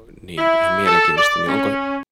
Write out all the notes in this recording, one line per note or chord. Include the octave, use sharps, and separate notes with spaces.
E4
A4
D5
C#4